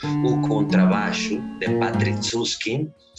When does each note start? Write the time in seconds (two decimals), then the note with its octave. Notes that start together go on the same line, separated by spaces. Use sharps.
0.03 D3
0.69 F#3
0.92 A3
1.33 C#4
1.66 A#2
1.93 G#2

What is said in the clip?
O Contrabaixo, de Patrick Susskind.